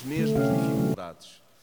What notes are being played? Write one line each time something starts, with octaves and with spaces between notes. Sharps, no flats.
D3 A3
C3 C4 C#4 G4 F5
E3 G3 C4
D3 F#3 A3